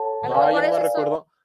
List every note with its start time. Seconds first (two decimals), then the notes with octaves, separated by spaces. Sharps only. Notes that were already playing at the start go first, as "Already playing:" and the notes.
Already playing: A4 C#5 F#5 A5
0.35 B4 D5 F5 G#5